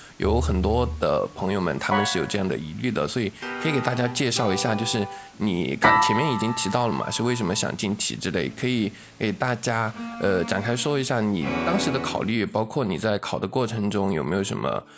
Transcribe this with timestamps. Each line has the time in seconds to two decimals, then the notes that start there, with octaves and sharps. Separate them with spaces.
0.24 D#2
1.91 C#5 F5 F#5 A#5 B5 C#6
3.42 B2 G4 A#4 B4 D#6
4.36 G4 B4 F#5
5.84 A5 B5 D6 E6 A#6 B6
9.94 A#3
11.42 E2 D3 C#4 F#4 B4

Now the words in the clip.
有很多的朋友们，他们是有这样的疑虑的，所以可以给大家介绍一下，就是你刚前面已经提到了嘛，是为什么想进体制类？可以给大家呃展开说一下你当时的考虑，包括你在考的过程中有没有什么